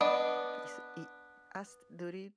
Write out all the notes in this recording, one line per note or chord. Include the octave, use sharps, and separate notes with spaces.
B3 D4 D#5